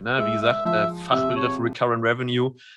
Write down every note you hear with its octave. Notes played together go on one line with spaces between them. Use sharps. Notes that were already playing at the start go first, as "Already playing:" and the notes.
G#3 E5
E5
F3 E5
C3 E5
C#5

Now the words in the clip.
Ne? Wie gesagt, äh, Fachbegriff Recurrent Revenue.